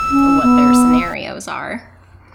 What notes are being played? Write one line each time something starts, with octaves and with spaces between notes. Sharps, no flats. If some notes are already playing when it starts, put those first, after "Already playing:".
Already playing: E6
C#4
B3